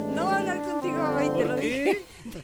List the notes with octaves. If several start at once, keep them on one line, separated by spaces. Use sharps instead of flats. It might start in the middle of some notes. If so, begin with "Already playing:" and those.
Already playing: A1 A2 E3 G#3 D4
G1 F2 D3 C4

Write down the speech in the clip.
No voy a hablar contigo hoy, ¿Por te lo qué? dije.